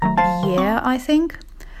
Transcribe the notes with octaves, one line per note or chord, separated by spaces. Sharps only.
D#3 F#3 A3 A#5
C5 F5 A5
D#3 E3 C6
C4 C#6 D6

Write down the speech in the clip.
year, I think.